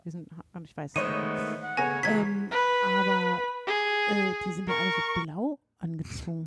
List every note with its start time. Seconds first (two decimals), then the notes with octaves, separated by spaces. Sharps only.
0.96 D#3 G#3 A3 B3 C5 C#5 D#5 D#7
1.63 F#5
1.77 C#3 A3 B3 C#5 G#5 A#6
2.03 C#3 E3 F#3 G#3 G#6 B6
2.51 B4
3.67 G#4
4.67 A#4 C#6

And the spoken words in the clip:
Diesen, und ich weiß es nicht mehr. Ähm, aber äh, die sind ja alle so blau angezogen.